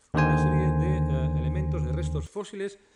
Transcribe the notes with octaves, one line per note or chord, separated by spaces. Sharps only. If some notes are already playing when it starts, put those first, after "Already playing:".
D#2 D3 D#3 C5 G#5